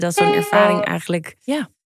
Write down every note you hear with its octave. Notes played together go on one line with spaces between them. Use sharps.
G#4
G#3